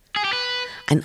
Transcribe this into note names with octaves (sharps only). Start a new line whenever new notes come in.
G#4
G4
B4